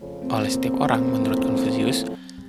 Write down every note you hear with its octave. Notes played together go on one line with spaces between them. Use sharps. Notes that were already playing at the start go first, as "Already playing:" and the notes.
Already playing: F2 C#3 F3
A#3 C4
A2 F3